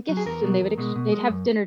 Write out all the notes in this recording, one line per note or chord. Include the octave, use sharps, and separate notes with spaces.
F#3
G#4
E2 A#4
B2 F#3
E2
B2 G#3
B2
G#3
F#2